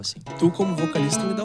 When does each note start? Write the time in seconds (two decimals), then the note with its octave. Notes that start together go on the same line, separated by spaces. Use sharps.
0.26 C#3 E3
0.60 D#2 E4
0.78 D#4
0.95 C#3 E3 G#3
1.12 A3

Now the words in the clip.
assim. Tu, como vocalista, tem que dar